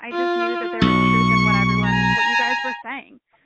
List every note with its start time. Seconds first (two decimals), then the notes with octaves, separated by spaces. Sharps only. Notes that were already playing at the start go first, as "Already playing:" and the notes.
0.12 F4
0.82 B1 C#6
1.86 G#5 A#5